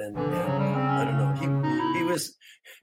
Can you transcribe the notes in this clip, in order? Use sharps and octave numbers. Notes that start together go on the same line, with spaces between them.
D3 E3
F3
C#3 F#3
G3
C4
C#4
C#3
C#3
B2 D#4
E4
E4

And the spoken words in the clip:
and and uh, i don't know he he was